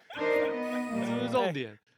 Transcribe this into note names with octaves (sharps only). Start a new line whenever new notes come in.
D4 D#4 A#4 C5
B3 D#5
A#2 G3 A#3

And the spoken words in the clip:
这不是重点。